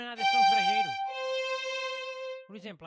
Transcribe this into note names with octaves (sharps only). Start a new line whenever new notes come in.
G5
C5